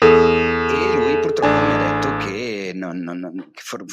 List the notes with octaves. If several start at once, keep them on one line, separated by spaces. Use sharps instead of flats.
E2 G#4 A4
A1 D4 G#5